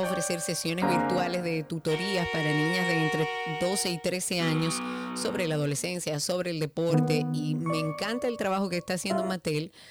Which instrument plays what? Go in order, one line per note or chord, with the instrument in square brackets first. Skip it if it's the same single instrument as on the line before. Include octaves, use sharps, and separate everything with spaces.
[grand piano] C#5 D5 G5 G6
G1 A#3 C4 G#4 A#5
[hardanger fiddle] F#4 A#4
[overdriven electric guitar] F#3 B3
[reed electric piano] D#3 B3
D5 C#6
G3 F4 E5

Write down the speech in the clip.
ofrecer sesiones virtuales de tutorías para niñas de entre 12 y 13 años sobre la adolescencia, sobre el deporte. Y me encanta el trabajo que está haciendo Mattel